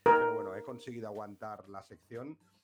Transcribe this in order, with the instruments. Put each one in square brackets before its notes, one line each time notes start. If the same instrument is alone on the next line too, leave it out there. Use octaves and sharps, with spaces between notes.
[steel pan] A#4